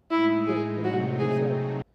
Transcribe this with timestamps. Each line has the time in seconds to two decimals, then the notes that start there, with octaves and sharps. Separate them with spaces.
0.11 A2 G#3 D#4 E4
0.47 G#4
0.84 C3 F#3 A3 C4 D#4 F#4
1.20 G#4